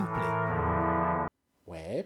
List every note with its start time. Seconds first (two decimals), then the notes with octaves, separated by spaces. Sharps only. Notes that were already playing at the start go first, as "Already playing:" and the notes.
Already playing: A2 E3
0.13 A#4
0.47 E2 D3 F3 E4
0.81 E4